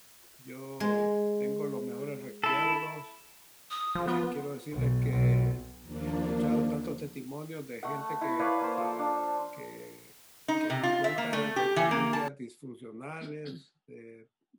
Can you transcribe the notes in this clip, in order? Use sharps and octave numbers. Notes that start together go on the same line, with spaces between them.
G#3
E4 A4
D#6
F3
B3 F4
B1
B1
D#2 F3 A#3 D4
A3 F#5
E4
B4 C#5 D5 F5
A#3 C5
F3 A4
D4
D#4
C3
F4
E5
A#3
A3
G4
E3
A#3
A5